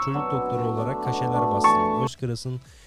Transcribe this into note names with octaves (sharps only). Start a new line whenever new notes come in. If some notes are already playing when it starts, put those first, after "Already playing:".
Already playing: C#6 E6
F#3 B3 D4
B2
A3 D4
B2
A3 D4
E3 A5 C#6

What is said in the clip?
Çocuk doktoru olarak kaşeler bastırılan Özkiraz'ın